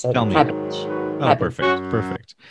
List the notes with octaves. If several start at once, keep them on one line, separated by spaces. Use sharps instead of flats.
G#2 D#3 F#3
F#4 B4
F#2 F#3 C#4 F#4